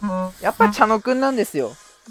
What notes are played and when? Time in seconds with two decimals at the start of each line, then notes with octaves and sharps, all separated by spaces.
0.03 G#3
0.09 F#3
0.61 G#3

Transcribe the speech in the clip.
やっぱ茶野くんなんですよ。